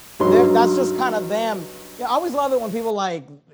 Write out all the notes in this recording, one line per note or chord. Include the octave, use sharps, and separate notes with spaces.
G2 F#3 D#4 C6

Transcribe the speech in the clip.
that's just kind of them. You know, I always love it when people like,